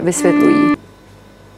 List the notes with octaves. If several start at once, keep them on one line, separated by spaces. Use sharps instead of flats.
D4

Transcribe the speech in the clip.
vysvětlují?